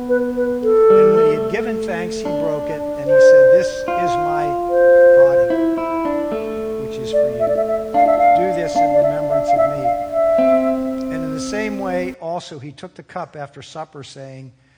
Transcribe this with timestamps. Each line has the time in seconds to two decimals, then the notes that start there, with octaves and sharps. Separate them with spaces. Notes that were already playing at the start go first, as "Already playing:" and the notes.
Already playing: B3
0.09 B4
0.36 B4
0.63 A4
0.90 G3
1.17 A3
2.25 D4
3.07 C5
3.88 F4
4.70 C5
5.50 E4
5.78 E4
6.05 D4
6.32 A3
7.13 D5
7.40 E5
7.48 D5
7.57 E5
7.68 E5
7.94 D4 F5
8.07 E5
8.18 F5
8.76 D4 F5
8.94 D5
9.03 E5
9.30 E5
9.48 F5
9.57 E5
9.84 F5
10.11 E5
10.38 C4